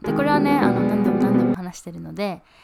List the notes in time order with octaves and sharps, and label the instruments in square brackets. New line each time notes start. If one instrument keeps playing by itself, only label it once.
[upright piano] C3 D#3 G#3
G#3
G3 B3
B3 D4
B2 G3 B3
G#3
G#3
G3 B3
B2 G#3 C4
G3 B3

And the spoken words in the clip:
でこれはねあの何度も何度も話してるので、